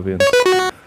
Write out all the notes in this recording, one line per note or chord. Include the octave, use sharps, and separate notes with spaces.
C#5
B4
F#4